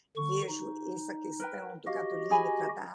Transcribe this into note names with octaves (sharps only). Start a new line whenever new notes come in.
D3 C#6
D#4
A#4 B4 G5
F#4 G4 D#5 F5
G#4 G#5 B5